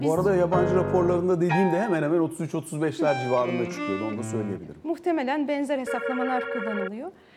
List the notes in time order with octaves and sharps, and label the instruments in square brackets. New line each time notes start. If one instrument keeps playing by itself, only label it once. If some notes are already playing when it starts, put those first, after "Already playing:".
[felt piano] D#2
G1 G#4 D#5
G5 A#5 G#6 A#6 D7 D#7
[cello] G5
F3
D4
A2
[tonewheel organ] A#4 C#5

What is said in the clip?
biz Bu arada yabancı raporlarında dediğimde hemen hemen 33-35'ler civarında çıkıyordu. Onu da söyleyebilirim. muhtemelen benzer hesaplamalar kullanılıyor.